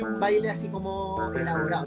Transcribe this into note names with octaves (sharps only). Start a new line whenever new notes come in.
A2 A3
C4
E3
A3
E2
E2
E2 A2
C3 E3
A2 D3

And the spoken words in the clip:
un baile así como elaborado,